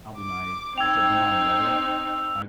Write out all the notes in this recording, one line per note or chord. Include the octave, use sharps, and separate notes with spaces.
D6
C4 D#4 G5 E6 G#6 F7